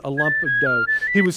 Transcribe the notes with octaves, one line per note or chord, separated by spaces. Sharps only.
G#6
A6
G#6
F6
A6
A6
B6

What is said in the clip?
a lump of dough. He was